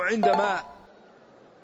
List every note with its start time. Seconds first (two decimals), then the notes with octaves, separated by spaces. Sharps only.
0.23 F5
0.33 A5
0.44 B5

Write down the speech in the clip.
عندما